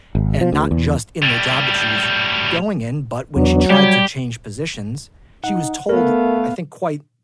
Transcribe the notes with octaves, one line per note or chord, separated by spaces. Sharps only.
G#1
F3
D2
E2
A2 G3
E2 F#3 B3 D4
G3 G4 G#6
D#4 F#5
A3 B3 A#4 F5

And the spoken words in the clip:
And not just in the job that she was going in, but when she tried to change positions, she was told, I think quite